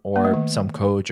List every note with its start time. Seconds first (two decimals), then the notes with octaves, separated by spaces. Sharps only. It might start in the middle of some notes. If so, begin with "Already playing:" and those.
0.16 A#3
0.25 A3
0.34 D#3